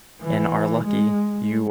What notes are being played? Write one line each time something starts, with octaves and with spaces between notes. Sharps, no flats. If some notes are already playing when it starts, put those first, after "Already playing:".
E3
G#3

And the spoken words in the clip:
and are lucky you